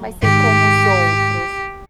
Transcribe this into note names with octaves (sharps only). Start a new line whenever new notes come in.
G#2 D#3 G4